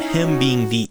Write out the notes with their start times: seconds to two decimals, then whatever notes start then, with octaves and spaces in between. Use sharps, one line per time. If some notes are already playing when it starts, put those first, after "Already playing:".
Already playing: C#4 D#4 E4
0.23 F#4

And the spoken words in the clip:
him being the